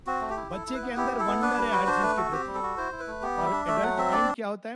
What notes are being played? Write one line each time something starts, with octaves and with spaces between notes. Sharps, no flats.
C4 F#4
A3
G4
E4
E4 A4
E4
B4
B3
E4 G4
E4
A4
B3
D4 B4
G3
F#4
D4 C5
A3 B4
F#4 A4
C4 G4
G3
A4
F#4
E4 C5
E4
B4
A3
B3 G4
G3
E5
D4
A3 E5
F#3 F#5
C4 E5
D4 D5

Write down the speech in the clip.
बच्चे के अंदर वंडर है हर चीज़ के प्रति। और एडल्ट माइंड क्या होता है?